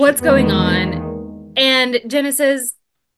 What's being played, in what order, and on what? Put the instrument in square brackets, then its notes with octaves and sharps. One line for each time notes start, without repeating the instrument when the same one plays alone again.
[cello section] E2 D#3 G#3 B3
A#3